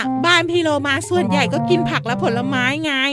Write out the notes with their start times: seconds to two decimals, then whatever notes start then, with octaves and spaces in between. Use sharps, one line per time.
0.04 B2 C4
0.16 B2
0.28 A#2
0.41 A2
0.53 G#2
0.66 G2
0.78 G2
0.91 G#2
1.03 A2
1.15 G3
1.20 A#2
1.28 F#3
1.37 B2 F3
1.48 D3
1.53 C#3 A#3
1.70 D3
1.86 C#3
2.03 G3
2.16 B2
2.29 A#2
2.41 A2
2.53 B2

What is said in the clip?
บ้านพี่โลมาส่วนใหญ่ก็กินผักและผลไม้ไง